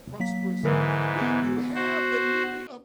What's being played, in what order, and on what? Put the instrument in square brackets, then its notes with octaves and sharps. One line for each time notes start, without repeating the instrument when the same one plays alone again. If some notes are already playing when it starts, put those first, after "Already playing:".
[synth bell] F#3 A#3 B6
[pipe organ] G#2 E3 [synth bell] D3 A#4 B4
[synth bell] B3
[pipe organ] F#4 C5